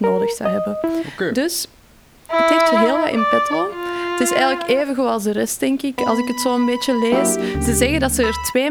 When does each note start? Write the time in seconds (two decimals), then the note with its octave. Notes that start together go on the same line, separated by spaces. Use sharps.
0.04 A#4
0.45 D#5
0.84 E4
2.31 E4
3.15 D5
3.72 F4
5.98 B3 B5
7.12 F#3 A#3 D4 E4 F#4 G4 E5
7.55 D2 C#3
8.23 B5 E6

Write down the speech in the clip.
nodig zou hebben. Dus het heeft heel wat in petto. Het is eigenlijk even goed als de rest, denk ik, als ik het zo een beetje lees. Ze zeggen dat ze er twee